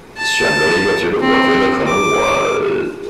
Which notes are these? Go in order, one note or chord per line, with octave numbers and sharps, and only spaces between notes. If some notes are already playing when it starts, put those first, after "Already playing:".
A5
C4
D6